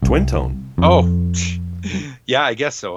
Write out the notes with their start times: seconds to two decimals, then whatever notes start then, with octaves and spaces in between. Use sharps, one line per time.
0.03 C2
0.78 F2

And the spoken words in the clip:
Twin Tone. Oh, yeah, I guess so.